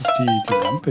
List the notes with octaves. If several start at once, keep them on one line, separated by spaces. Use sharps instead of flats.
E5 F5
G5
A#3 B4
C5 B5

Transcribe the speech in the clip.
ist die, die Lampe